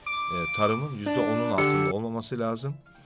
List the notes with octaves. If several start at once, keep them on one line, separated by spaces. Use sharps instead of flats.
D6
D4
D3 G4 E6 C#7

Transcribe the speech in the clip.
E, tarımın yüzde 10'un altında olmaması lazım.